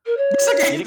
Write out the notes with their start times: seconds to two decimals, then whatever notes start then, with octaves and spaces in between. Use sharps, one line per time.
0.06 A#4
0.17 C#5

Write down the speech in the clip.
Bisa kayak Jadi gitu.